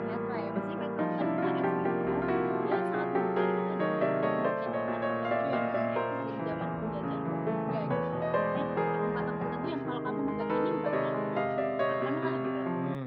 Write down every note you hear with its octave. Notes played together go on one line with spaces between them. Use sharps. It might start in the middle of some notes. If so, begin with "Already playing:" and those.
Already playing: A2 E3 G3 A#3 F4
A#3
E3
G3
A#3
F3 D#4 F4
C3 D4 E4
F4
C3 E4 F#4
F3 F4 G4
A#3 F4 G4
C3
F4
A#3 E4 F#4
C3
G#4
F#3 F4 G4
C3 F#4 G#4
F#3 G4 A4
F#3 G#4 A#4
F#3
D#3 C#5 D#5
C3 D5 E5
A3 C#5 D#5
A3 C5 D5
A#2
C#5 D#5
A#2
C#5 D#5
A#2
F5
A#2 D5 E5
A#2 D#5 F5
A#2 D5 E5
A#2 A#4 C5
C#3
E3
E2
A3
C#3
E3
A3
E2
E2 B4 C#5
B2
D#5
G#3 C5 D5
E2
E2 G#4 A#4
G#3
E2
E2
C3
D#3
G#3
G#3
A#4
D#3 A4 B4
D#3
D5
C3 C#5 D#5
G#3
C3 D#5 F5
C3 D5 E5
C3 C#5 D#5
C3
C3
C3
F3